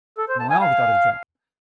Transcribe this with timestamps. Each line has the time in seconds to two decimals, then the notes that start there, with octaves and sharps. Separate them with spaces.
0.18 A4
0.29 C5
0.40 A5
0.50 G#5
0.61 F5